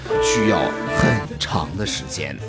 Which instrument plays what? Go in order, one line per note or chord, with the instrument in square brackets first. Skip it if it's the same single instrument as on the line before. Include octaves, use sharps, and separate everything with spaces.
[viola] D4 E4 [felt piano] A4
[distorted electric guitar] D3 [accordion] D5 E5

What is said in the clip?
需要很长的时间。